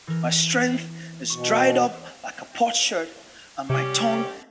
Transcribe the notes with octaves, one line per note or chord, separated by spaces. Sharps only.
E3 A#4
B2 C#6
C3 G3 C#4 G4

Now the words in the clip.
My strength is dried up like a potsherd, and my tongue